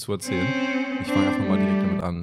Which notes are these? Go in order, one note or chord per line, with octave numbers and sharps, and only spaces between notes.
C4 C#4
C4 D4
G3 A3